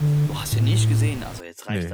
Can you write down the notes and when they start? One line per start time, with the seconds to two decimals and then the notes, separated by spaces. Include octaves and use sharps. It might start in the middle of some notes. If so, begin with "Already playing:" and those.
Already playing: D3
0.52 A2